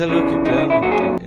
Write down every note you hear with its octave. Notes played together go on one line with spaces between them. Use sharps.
C#3 E3
D#4
C#4
D#4
E4
A#2 F#3 F#4
G#4
C#4